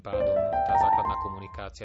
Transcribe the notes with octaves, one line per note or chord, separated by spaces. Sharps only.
C5
D5
E5
G5
G5
A#5
A5
A#5
C6